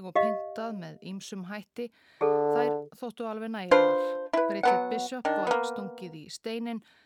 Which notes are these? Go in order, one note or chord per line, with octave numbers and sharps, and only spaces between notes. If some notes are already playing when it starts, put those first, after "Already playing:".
G4 D#5 F5
D3 G#4 A4
D4 F4 B4 C5
E4 B4
F#3 B3 F#5
D#3 D4
A#3 B3